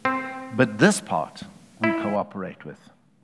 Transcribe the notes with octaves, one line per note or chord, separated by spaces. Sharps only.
C4
E4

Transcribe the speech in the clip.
But this part we cooperate with